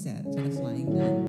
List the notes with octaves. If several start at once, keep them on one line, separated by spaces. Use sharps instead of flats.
C#3 C#4
E3 C#4
A2 F#3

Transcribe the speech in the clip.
set for The Flying Nun